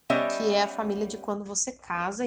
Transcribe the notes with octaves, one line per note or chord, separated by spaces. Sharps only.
G3 B3 C#4 G4 D#5 E5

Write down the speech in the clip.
que é a família de quando você casa.